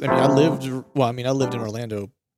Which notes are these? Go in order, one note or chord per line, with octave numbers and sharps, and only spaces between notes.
C3 F3 A3 E4
B2 G3 D4